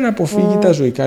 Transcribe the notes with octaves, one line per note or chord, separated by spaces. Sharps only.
G#3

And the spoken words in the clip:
να αποφύγει τα ζωικά